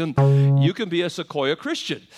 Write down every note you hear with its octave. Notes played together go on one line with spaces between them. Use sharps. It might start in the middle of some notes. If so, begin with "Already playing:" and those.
C#3